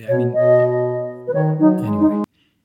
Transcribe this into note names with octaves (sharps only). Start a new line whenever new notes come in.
B2 C#5
B2 D#5
B4
D#3 C#5
F#3 D#4
G#3
D#4
G#3